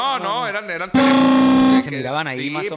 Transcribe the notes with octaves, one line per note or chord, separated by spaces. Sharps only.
C4 C#5